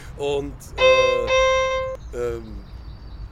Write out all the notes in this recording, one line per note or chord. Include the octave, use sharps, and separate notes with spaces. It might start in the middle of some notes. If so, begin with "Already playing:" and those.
C5
C5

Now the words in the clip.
Und, äh, ähm, und